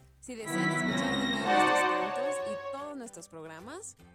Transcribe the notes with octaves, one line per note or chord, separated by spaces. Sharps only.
D#3 F#3 B3 E4 B6
C#2 C4 C#4 A#6
D#4 F#4 C5 D5 F#5 A5
C#5